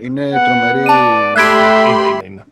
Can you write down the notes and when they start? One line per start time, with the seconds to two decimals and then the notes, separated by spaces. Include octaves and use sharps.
0.34 B3 F#5
0.86 D5 A5 D#7
1.36 A3 G4 E5 B5 C6 F#6 G#6 D7